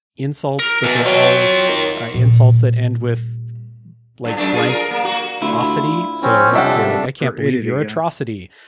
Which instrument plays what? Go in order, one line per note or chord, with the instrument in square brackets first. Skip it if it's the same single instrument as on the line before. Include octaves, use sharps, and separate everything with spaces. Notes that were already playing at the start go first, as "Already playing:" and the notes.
[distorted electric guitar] A#4
[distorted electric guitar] E2 [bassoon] B2
[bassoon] F#3 [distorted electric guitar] F4 G5
[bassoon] D#3
[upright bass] A#2 G3
[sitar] G2 A#2
F#2 A3 D4
F4 G#4
A#4
A#3
A#3 F#4
[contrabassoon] D2 [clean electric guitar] E4 F4
[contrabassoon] F2 [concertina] C4 C#4
[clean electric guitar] C2 G3 A4 [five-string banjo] D#3 E5 F#5 [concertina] D4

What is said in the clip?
insults, but they're all uh, insults that end with like blank osity. So he'll say like, "I can't Or believe your atrocity.